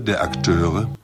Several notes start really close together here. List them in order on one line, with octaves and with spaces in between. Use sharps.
A#2 E2 G3 C#3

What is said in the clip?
der Akteure